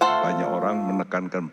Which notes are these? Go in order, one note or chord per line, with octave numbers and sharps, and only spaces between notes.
A3 F4 A4 C5 F#5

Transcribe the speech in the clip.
banyak orang menekankan